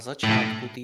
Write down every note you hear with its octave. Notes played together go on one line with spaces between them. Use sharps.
A2